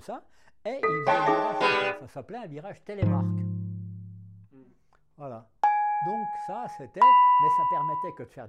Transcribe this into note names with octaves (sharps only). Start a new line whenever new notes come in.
A4 B6
G#3 C#5 G5 A5
D#4 G#4 E5
G3 G#3 B3
G#2 F3
G#5
B5